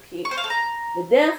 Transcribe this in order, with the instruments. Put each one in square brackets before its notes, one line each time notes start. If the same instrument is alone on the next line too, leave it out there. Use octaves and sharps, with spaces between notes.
[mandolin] C#6
C5
F5
A4
A#5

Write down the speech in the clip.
כי בדרך